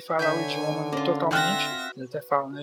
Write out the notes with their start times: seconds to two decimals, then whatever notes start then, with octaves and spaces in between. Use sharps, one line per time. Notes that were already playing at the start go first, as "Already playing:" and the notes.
0.19 D3 C#5 E5 G#5 G6
0.93 A#3 C#4 F4
1.31 C4 F4 F#4 E5 G5 F6 F#6 A#6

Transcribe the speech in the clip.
falar o idioma totalmente. Ele até fala, né?